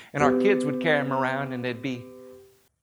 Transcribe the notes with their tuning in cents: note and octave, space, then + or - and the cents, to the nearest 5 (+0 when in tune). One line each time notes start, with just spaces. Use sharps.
B3 +45 G4 +0